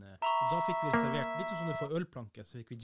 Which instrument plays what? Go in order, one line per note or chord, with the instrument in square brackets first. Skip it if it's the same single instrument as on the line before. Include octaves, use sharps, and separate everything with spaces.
[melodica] E5 [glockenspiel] A#5 B5 C#6
[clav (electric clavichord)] A#3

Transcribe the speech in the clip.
eh, Og da fikk vi reservert, litt sånn som du får ølplanke, så fikk vi